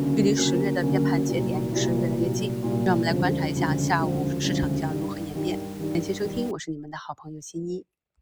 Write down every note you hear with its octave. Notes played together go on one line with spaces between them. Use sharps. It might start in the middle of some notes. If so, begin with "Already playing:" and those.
Already playing: D2 C#3 F#3 A#3 C#4
D2 C#3 F#3 A#3 C#4
D2 C#3 F#3 A#3 C#4
C2 A#2 F#3
C2 A#2 F#3
C2 A#2 F#3
C2 A#2 F#3
E1 D2 C#3 F3
E1 D2 C#3 F3
E1 D2 C#3 F3
E1 D2 C#3 F3
G2 D#3 G3
G2 D#3 G3
G2 D#3 G3
D#3 G3